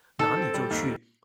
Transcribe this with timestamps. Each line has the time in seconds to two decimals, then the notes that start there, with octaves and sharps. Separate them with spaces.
0.19 D#3 A4
0.37 C4
0.54 G3
0.71 D#2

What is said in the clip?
那你就去。